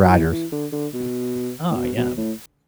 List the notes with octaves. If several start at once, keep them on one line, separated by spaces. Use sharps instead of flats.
F#3
E3
E3
D3
D3
B2
A2
B2
B2
A2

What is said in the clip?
Rogers. Oh yeah, I mean,